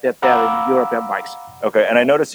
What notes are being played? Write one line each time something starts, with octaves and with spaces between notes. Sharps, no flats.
F5 F#5 A#5 B5 D6 E6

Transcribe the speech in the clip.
yet there in European bikes. Okay, and I noticed